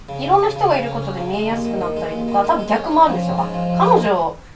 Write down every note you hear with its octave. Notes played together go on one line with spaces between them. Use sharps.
C#3
C#3
C#3
C#3
C#3
C#4
C#4
C#3
G#3
D#2
D#3
D#3
G#3
D#2
D#3
G#3
G#3
C#4
C#4
F3
C#4
G#2
F3
F3
G#3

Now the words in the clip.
いろんな人がいることで見えやすくなったりとか多分逆もあるんですよ。あ彼女